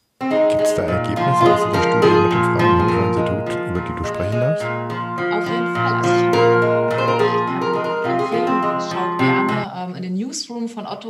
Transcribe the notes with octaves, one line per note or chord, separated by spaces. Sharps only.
C4
G#3 D#4
G#3
A#2
F3 F4
F4
G#3 G#4
F3 A#4
F3 G#4
A#2
F3
G#4
A#2 A#4
G#3
F3
A#2
G#3
G#3
A#2
F3
F3
F3
A#2
F3
A#2 A#4
G#3
A#2
C5
A#4
F3 G#4
C3
A#4
G#3 G#4
A#4
C3 F4
G#4
F3 F4
C4
G#3
F3
C3
C3